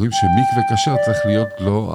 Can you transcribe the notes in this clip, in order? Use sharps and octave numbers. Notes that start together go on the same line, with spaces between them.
G5
D5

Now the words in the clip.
יודעים שמקווה כשר צריך להיות לו